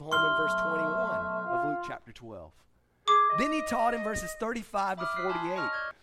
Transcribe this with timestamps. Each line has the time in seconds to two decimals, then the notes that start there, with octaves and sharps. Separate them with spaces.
0.12 G2 G3 E4 E5 C6 F6
0.41 B2 F#3 A3
1.47 F4
3.08 G#4 D6
3.30 D#5
4.97 E5 B5 D6 D#6 F6
5.16 D#6 F#6 B6 C7
5.29 G#5 A5 B5 C6 D#6
5.55 C#5 D#5 C#6 D#6 F6
5.73 D5 G6 G#6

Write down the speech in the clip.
home in verse 21 of Luke chapter 12. Then he taught in verses 35 to 48